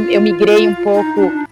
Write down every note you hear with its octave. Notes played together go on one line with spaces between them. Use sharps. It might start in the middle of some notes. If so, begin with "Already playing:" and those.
Already playing: F4
F4
D#4
D4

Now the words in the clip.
Eu migrei um pouco